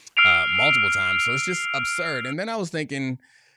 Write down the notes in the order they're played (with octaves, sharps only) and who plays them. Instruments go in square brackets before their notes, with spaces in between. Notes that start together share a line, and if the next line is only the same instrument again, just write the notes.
[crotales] E6 F6 C7 D7 F7